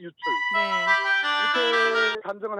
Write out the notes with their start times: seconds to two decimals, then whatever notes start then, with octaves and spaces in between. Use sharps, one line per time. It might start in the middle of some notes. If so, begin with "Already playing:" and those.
0.23 B5
0.54 E5
0.71 B5
0.87 G4
1.04 G5
1.23 D4
1.53 E4
1.72 G4
1.94 A#4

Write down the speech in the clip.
유출. 네, 이렇게 단정을